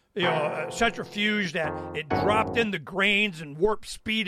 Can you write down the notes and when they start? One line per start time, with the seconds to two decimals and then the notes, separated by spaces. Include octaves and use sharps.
0.22 C3 E3 F3 A3 F#4
1.64 F2 D#3
2.10 G#1 F#2 A2 F#5 G#5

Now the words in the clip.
you know, uh, centrifuge that it dropped in the grains and warp speed.